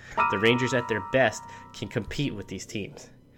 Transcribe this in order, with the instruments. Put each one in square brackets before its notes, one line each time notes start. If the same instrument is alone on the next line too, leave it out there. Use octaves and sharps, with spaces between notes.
[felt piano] A#5 B5 D6 E6 F6 D#7